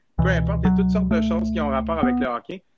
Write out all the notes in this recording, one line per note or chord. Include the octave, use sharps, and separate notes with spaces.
C#2 B2 E3
F#3
A3
B3